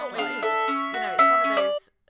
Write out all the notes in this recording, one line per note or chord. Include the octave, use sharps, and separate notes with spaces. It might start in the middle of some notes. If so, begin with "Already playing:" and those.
Already playing: B3
D4 F5
A4 E5
C#4
F#4
C#4 E5
C#4
D5